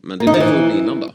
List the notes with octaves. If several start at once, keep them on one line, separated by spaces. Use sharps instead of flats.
A#3
D#4
F3
E3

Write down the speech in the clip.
Men det blir, får ju bli innan då.